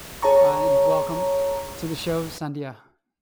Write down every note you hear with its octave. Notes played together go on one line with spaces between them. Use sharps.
G#4 C#5 A5 A#5 C#6